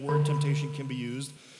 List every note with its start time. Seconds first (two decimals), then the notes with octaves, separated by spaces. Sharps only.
0.09 D3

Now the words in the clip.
word temptation can be used